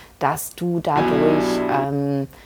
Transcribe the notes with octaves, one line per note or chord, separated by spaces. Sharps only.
B1 B3 D4 E4 F#4 G4 G#5